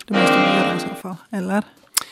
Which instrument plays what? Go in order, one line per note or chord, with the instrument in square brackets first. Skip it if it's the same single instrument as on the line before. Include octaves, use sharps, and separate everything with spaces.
[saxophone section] D#3 F3 G#3 A#3 C4 D4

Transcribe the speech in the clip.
Det måste man göra i så fall, eller?